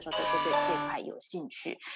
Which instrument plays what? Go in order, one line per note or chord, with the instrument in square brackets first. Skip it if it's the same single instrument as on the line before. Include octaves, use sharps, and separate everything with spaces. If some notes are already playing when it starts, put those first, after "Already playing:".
[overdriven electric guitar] D3 B5 [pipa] G#3 C5
[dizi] D6
[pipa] D5 A5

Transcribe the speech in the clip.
时候就对这块有兴趣，